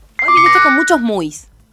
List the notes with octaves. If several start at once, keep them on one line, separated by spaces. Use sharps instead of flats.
C7
D6
C#7
A#6
F#6